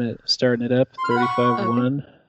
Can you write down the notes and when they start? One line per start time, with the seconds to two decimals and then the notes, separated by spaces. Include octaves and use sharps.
0.98 C6
1.04 F6
1.10 B5
1.16 F#5
1.23 C#6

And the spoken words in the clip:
it starting it up. Thirty five one,